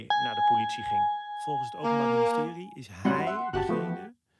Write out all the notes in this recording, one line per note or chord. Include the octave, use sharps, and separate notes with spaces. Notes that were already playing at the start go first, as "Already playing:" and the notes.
G#5
A#3
F#2 G3 C#4 F#5 C6
E5
G1 F#4 G4 A5 F#6
F3 A3 B3